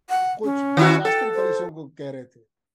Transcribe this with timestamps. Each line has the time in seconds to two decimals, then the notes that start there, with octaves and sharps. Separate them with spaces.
0.10 F#5
0.44 C#4
0.77 D#3 E4 F#4
1.05 A4 G5
1.35 C5